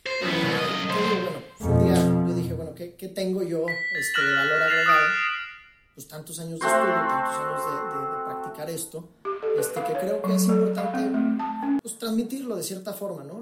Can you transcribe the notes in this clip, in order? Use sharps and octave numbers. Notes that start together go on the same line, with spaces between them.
C5
F#2 B3
C2
F#2 D#5
B1 C5
F2 B2
B6
A6
F6 F#6 A6 A#6 E7 F#7
A6 C7 E7 F7
D#6 F#6 D7
A3 C4 F#4 C5
G4
A4
B4
F5
C#5
F#3
A4
F5
C4
A3
A5
C#4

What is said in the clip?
eh, te digo, bueno, es un día yo dije, bueno, ¿qué, tengo yo este, de valor agregado? Pues tantos años de estudio, tantos años de, practicar esto, este, que creo que es importante pues, transmitirlo de cierta forma, ¿no?